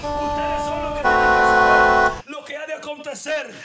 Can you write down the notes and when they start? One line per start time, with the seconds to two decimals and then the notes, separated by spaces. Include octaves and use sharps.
0.03 D4
1.04 A3 C4 F#4 B4